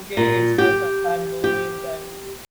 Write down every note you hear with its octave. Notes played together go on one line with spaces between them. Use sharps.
A#2
G4
G4